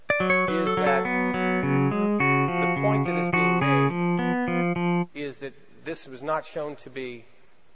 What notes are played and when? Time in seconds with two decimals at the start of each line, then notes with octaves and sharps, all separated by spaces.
0.10 D5
0.20 F#3
0.30 C#5
0.48 F#3 B4
0.67 A4
0.77 F#3
0.87 A4
1.05 B3
1.34 F#3
1.63 C#3
1.91 G#3
2.20 C#3 F#4
2.48 F3
2.76 C#3
3.06 F3
3.33 F3 F#4
3.61 C#3 G#4
3.90 F3
4.19 B3
4.48 F3
4.76 F3